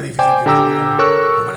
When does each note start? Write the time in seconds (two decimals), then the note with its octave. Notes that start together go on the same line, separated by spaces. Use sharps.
0.19 C5 D5 G5 G#5 D6
0.46 D3 G4 G5 A#5 D6 E6
0.98 A4 A#4 C#5 C#6 E6 F#6